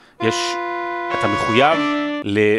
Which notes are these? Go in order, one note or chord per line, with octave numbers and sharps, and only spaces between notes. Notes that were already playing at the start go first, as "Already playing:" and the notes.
F4 B4
C#5
D4 D5 E5